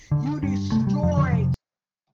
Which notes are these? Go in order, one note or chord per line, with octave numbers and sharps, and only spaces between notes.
D3
G2
C3 A3
G3
F2 F3
D3
C3 F3